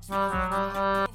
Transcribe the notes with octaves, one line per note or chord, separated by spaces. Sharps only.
G3
F#3
G3
G3